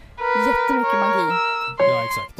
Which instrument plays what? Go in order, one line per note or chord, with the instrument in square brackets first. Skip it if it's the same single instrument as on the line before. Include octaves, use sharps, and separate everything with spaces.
[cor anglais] A#4 [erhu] B4
[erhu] C#5
E6
[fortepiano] C#5 [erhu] C6